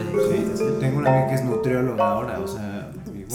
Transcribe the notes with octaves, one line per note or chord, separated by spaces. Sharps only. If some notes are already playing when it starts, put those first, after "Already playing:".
Already playing: F3
G3 G#4 C5
A3
G#3
A4
C5 E5 G5 A#5
A4
C#5 F5 A#5 C#6
G3